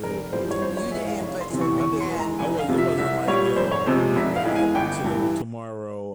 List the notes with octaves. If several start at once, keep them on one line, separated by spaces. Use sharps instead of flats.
F1 A#4
F2 E3 G3 C5
C#5
F2 C5
C#5
E3 G#3 E5
F5
F1 C#5
C6
E2 C3 E3
C#6
E2 C#6
C6
E3 G#3
A#5
F1 G#5
F5
F2 C3 F3
E5
C2 E5
A#2 G3 C#5
F1 C5
C#5
F2 C3 F3 G#3 C5
F1 E5
F5
E2 E3 G#3
G#5
G1 G5
G2 E3